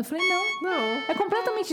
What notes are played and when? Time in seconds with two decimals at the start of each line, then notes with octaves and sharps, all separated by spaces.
0.19 C#6
0.68 A4
1.31 F#4